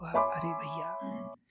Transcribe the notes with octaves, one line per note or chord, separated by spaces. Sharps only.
C#5 E5 G#5 B5 C6 D6